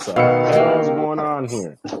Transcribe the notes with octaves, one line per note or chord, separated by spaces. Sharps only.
B2 D#3 B3 F5 E6 C#7
A#3 G4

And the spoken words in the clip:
the hell is going on here?"